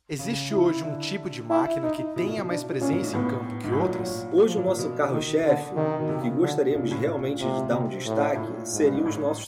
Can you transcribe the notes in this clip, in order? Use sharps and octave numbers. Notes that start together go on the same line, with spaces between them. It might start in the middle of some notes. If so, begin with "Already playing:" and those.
C#3
E4
D3
E4
D#4
B2 E4
A#2
B2
D4
A#2 C#4
A#2
G#2
A2 B3
G#2
A2
A#2 F#3
F3
A#2
A#2
B2
D#3
D3
C3 D#3
B2
C3
C#3
B2
D3
B2
A#2 C#3
A2
A#2
C3
C3
B2
A2
A2
A#2
G#2
G2
G#2
A2